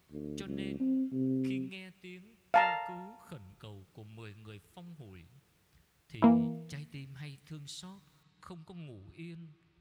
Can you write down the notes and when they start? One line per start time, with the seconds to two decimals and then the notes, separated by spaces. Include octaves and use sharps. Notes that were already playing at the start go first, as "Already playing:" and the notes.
0.12 D2
0.46 C#2
0.80 C4
1.12 C3
2.54 F5 A5 A#5
6.22 E3 A#3